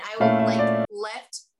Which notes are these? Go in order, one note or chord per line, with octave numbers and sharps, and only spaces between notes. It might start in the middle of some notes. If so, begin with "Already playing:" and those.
A#2 A3 C#4 E4 F5
E5
D5